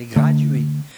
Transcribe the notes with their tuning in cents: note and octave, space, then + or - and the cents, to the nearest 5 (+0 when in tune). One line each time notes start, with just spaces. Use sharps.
D3 -10 A3 +25